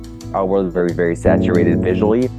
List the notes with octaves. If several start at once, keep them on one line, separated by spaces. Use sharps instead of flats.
F#2 A2